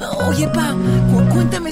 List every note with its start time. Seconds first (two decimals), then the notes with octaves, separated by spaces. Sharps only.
0.20 F#2 B4
0.31 C#5
0.37 C#3
0.42 D#5
0.53 A#3
0.69 F#3
0.86 B2
1.02 F#3
1.19 B2 C#5
1.27 D#5
1.35 A#3 C#5